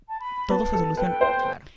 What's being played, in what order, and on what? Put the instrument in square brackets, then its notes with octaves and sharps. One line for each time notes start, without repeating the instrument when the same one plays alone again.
[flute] A5
B5
[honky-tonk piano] B3 [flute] A5
[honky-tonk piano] A4
[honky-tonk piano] B4 [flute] G5
[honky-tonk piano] C5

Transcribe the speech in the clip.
todo se soluciona. Claro.